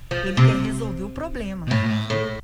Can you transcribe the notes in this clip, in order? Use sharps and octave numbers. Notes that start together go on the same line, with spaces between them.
F3
C3
A2
A2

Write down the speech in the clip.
ele quer resolver o problema. Uhum.